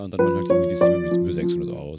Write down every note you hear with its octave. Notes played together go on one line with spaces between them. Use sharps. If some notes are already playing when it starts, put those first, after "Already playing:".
F3 B4
F3 C#5
F3 D5
F3
F3